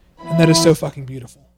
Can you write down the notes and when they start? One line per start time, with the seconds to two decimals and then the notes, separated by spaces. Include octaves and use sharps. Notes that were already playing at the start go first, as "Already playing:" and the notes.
0.22 E3 B3 E4 B5